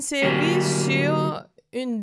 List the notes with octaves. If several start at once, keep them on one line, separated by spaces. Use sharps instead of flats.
D3 F#3 A#3 G4 G#4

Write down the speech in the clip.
série sur une